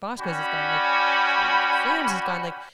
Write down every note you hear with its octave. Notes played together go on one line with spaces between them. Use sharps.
C#4 F#4 D5 G5 B5